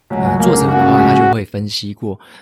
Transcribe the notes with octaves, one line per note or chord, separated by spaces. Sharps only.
C#2 F#3
C#2
C#2 A#3
C#3
C#3 F#4
C#2
C#2